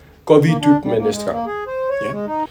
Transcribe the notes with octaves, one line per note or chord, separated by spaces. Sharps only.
A#3
D4
G3
A#3
G#3
A#3
G#4
C5
C#5
G#3
D#4